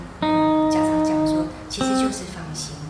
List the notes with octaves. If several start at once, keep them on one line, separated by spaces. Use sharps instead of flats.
D#4
C4